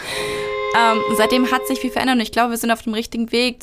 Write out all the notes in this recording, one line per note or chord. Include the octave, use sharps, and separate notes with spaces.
G#4 C5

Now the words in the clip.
ähm, seitdem hat sich viel verändert und ich glaube, wir sind auf dem richtigen Weg.